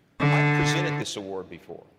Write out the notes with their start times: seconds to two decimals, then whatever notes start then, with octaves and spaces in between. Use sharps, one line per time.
0.20 D3